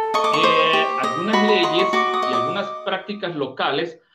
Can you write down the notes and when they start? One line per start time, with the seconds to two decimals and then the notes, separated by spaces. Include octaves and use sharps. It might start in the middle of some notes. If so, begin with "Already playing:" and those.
Already playing: A4
0.14 D#5 C#6
0.24 D6
0.33 C#6
0.43 C5
0.73 G4
1.03 D#5
1.33 F#4 B5
1.48 B5
1.63 D#5 C6
1.79 C#6
1.93 F#4 D6
2.14 D#6
2.23 D#5
2.33 D6